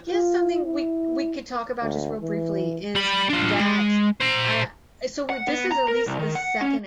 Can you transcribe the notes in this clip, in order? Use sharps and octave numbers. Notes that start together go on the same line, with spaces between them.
F4
E4
D2
E3
G3 B5
D4 F4
G#3
C5 A#5
F#5
B3
A#5
A#4
C2
D#3
F#5
C#4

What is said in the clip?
guess something we we could talk about just real briefly is that I uh, so we, this is at least the second